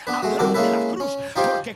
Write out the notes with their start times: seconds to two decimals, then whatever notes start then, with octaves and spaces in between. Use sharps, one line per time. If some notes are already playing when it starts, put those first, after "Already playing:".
0.07 B3 D4 B4
0.22 G#3 A3 F#4
0.39 C2 D#3 F#4 A4 D6
0.54 G#3 A#3 C#4 E4 A4 B4
1.00 C#4
1.36 D#4 F4 G4 C5